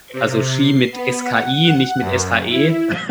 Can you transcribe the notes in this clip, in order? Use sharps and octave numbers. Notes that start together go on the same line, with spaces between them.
C3
C7
B3
F#5
F#5
F#2
E4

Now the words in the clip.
also Ski mit SKI, nicht mit SHE, äh,